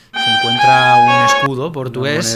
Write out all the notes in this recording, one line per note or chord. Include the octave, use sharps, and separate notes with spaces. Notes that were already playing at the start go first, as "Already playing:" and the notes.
G5
G#5
C#5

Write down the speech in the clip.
se encuentra un escudo Una portugués.